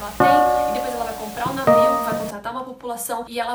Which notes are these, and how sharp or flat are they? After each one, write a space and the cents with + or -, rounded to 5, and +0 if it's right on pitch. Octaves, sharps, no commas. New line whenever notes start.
C#4 +45 F#4 -35 D5 +40
A#3 +0 D#5 +0